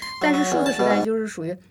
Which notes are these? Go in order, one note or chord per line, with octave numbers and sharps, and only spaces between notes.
C6
F#3
F#3
E2
A5
B2
G#2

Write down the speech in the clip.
但是数字时代就是属于